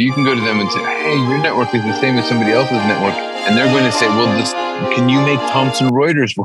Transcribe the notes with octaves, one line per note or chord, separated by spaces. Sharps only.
C4 F4 G#4 D6
A#3 F4 G#4 C6
A#3 F4 G#4 D6
A#3 D#4 G4 C6
D4 G4 G#5
D4 G#4 G5
A#3 D4 G4 G5
A#3 D#4 G4 G5
C4 D#4 G4 G5
D4 F4 G#4 G5
A#3 D#4 G#4 F5
C4 F4 G#4 F5
D4 G#4 D#5
D4 F4 G#4 D5
C4 F4 G#4
D4 F4 G#4
C4 G4
D4 F4 G#4 D5
A#3 D4 G#4 F5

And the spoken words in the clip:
you can go to them and say, hey, your network is the same as somebody else's network. And they're going to say, well, just can you make Thomson Reuters